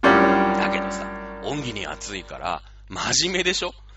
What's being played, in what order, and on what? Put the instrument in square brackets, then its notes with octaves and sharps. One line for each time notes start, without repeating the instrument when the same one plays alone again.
[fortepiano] F#2 A2 G3 C#4 D4 F4